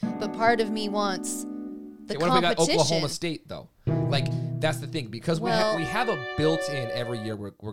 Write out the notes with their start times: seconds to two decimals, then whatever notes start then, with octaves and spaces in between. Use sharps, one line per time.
0.03 G#3 A3 B3 D4 F#4
3.87 B2 D#3 E3
5.46 F#4 D5
6.42 C#5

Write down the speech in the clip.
but part of me wants the Okay, what if we got competition. Oklahoma State though? Like that's the thing because we ha- we have a built-in every year we're we're